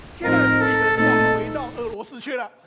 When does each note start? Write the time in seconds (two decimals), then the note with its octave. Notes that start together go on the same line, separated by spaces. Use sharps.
0.24 A2 F3 C4 D#4 A#4
0.61 A4
0.97 A#2 A3 C4 D#4 A4